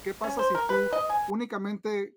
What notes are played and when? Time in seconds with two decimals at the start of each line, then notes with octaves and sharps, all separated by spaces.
0.24 C#4
0.39 C5
0.55 A#4
0.69 B4
0.93 D#5
1.10 G#5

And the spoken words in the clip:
¿qué pasa si tú únicamente